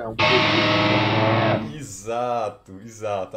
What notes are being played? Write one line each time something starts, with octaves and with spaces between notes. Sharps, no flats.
A2 D#4